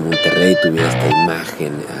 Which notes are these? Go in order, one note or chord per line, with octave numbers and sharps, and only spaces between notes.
D5
B1
A5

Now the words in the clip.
Monterrey tuviera esta imagen